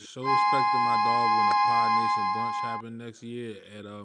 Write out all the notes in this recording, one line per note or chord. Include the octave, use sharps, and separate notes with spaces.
G#5 C6